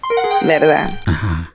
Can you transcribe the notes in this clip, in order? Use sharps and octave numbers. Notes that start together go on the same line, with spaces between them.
C6
A#4
F#5
G#4
G5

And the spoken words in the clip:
¿verdad? Ajá.